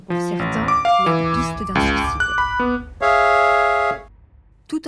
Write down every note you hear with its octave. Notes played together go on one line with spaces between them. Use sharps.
F3
A1
D6
F5
E3
C#2
D6
F#6
B5
B3
G#4 C#5 E5 F5